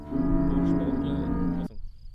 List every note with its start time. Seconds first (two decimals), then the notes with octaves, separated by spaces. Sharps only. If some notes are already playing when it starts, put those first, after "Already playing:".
Already playing: D2
0.11 C#3 F3 C#4 E4
0.30 D2
0.48 C#3 F3 C#4 E4
0.66 D2
0.85 C#3 F3 A#3
1.03 D2
1.21 C#3 F3 A#3
1.39 F2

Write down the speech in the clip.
vor Spargeln, also